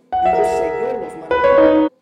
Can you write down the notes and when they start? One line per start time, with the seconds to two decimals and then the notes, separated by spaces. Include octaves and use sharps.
0.12 F#5
0.26 E5
0.33 A#4
0.39 G#4
1.31 B4
1.44 C#5
1.58 D#4